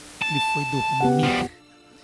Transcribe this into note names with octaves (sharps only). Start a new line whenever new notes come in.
A5
B3 G4 F#5
F3 G3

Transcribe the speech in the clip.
ele foi dormir